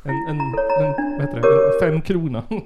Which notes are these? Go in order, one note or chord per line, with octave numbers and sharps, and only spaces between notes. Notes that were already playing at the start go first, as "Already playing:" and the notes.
E4
A#5
A4 C#5
A#5
D4
G4 A#4 C#5 D6